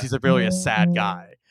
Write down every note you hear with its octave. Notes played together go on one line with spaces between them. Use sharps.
F3
F#3
F3